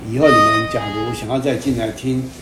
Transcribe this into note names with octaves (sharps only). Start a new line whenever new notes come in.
D#5 D#6
G#4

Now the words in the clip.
以后你们假如想要再进来听，